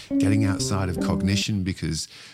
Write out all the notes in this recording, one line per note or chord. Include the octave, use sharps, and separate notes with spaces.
C#4
C3
G3 B3 D4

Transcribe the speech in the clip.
getting outside of cognition because